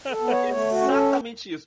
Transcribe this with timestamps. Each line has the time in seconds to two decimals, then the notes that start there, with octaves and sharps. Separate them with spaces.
0.10 A4
0.21 B3
0.30 C#5
0.51 A3 C#5
0.71 F#4
0.81 C#4
0.91 A4